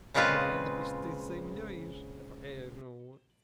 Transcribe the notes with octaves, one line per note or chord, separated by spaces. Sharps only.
A#2 C#3 G#3 C4 F4 B4